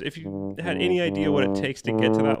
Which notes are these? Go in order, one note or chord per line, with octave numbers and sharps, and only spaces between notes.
G2
F#2
G2
A2